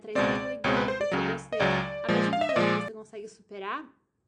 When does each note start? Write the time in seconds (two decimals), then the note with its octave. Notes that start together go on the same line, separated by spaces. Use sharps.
0.15 C#2 B2 G#3 C4 D5
0.64 C#2 B2 G#3 C4 C#5
0.77 B4
0.88 C5
1.01 D5
1.12 C#2 C#3 F#3
1.53 D#5
1.60 C#2 C#3 F#3 D5
2.08 A#2 F3 G#3
2.33 F5
2.41 E5
2.49 D#5
2.56 A#2 F3 G#3 D5